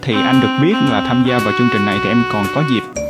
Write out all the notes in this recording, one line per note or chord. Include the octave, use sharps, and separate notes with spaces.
C4
C4
F#4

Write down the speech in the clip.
thì anh được biết là tham gia vào chương trình này thì em còn có dịp